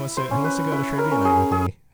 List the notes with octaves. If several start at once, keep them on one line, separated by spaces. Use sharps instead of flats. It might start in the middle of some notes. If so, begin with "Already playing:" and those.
Already playing: E4
C5
C#4
B4
E4 B4
A#4
C#4
G#4
G#4